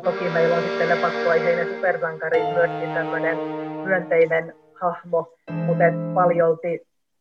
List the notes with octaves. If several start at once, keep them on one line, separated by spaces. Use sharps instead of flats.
G3 A#3
D#3 A4 F5
E3 G#3 D4 C5 E5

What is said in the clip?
Toki meillä on sitten lepakkoaiheinen supersankari, myöskin tämmöinen myönteinen hahmo, mutta paljolti,